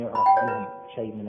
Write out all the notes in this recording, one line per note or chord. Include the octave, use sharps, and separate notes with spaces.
B5
G5
C#5
B4